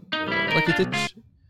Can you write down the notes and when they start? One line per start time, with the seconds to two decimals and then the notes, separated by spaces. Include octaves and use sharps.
0.13 D#4
0.28 G3 E4
0.48 D#4 A#4
0.66 D4 F4
0.80 B1
0.92 C#2 F4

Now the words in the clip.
راكيتيتش.